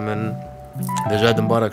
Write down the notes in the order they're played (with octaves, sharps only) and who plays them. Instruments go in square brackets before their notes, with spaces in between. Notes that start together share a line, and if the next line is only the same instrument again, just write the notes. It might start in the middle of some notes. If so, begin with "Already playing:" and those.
Already playing: [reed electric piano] D5 F#5
C3 F#3
C2
C3 F#3
B5
A5
F#2 E5 G5
E3 G3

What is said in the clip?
من جاد مبارك